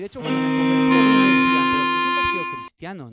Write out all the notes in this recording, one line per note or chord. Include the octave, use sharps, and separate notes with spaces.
D#3 C4
F4